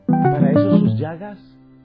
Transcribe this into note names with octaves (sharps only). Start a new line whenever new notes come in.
E3 G3 B3 G5
C#3 F#4 F#5
E3 G3 B3
A2 D4 D5
F3 G#3
A2